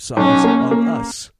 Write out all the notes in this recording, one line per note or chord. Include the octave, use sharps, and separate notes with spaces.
B1 C#4
A#3
A#3